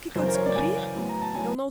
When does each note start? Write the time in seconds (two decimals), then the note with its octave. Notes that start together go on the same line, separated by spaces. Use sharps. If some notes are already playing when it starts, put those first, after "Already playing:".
0.15 F#2 C#3 E3 C5
0.25 A#4
0.35 C#5
0.46 D5
0.55 F#2 C#3 E3 G#5
0.95 A2 F#3 B3
1.09 A#5
1.21 A5
1.35 A2 F#3 B3 G#5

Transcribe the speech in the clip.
que que eu descobri? Eu não